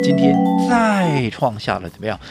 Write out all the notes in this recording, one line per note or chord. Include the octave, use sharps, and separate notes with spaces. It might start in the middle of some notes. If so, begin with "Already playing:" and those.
Already playing: F#3 A3 C#4 B4
E5
F#5
G5
A5
A3 D4 F#4 A5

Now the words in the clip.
今天再创下了怎么样？